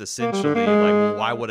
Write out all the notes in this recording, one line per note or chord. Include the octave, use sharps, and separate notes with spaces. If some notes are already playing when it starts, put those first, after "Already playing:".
A#3
G3
D3
A#3
G#3